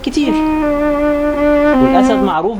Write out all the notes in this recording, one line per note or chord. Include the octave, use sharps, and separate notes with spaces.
D#4
D4
D4
C4